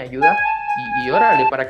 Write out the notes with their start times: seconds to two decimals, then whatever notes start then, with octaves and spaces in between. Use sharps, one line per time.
0.21 G#5
0.44 A5
0.67 G#5
0.90 G#5
1.13 A5